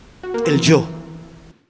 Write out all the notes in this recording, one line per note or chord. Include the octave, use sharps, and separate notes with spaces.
F#4
A#3
C4
E3
E3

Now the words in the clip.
el yo,